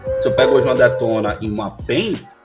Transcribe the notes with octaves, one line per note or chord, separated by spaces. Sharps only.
C5
A4 B4